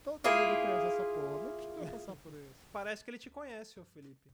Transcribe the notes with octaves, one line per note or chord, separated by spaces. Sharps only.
A#3 E4 F4 G#4